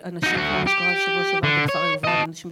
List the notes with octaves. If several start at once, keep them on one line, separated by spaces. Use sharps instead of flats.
D#4 F#4
D2 F#4
G4
D3
C#5
D#5 A5